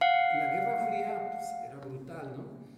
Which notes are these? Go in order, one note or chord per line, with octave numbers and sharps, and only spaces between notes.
F5 F#5